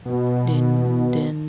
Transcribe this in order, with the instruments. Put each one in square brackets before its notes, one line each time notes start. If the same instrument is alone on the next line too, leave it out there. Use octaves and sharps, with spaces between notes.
[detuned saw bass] B2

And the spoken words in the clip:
dan dan